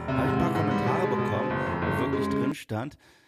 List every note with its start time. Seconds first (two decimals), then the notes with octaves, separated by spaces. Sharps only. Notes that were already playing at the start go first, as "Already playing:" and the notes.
Already playing: E1
0.08 C3
0.24 G#2
0.40 E3
0.55 G#2
0.71 G3
0.86 B2
1.03 G#3
1.19 B2
1.34 C4
1.50 F#1
1.66 F2
1.82 F#1
1.98 C#3
2.13 G#3
2.30 C#3